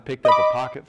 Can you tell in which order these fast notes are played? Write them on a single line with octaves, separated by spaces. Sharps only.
D#5 B5 D6